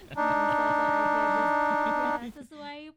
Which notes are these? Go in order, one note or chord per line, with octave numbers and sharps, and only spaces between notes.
D4 D#4